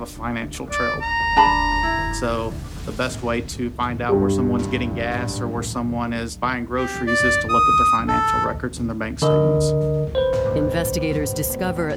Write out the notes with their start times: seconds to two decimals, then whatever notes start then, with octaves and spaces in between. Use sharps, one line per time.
0.71 D5
1.01 A#5
1.36 D4 A5 B5
1.83 E4
4.09 G2 G3
6.77 G4
7.07 D5
7.49 D#6
8.08 A4
9.22 D3 A#4 D#5
10.15 B4 C5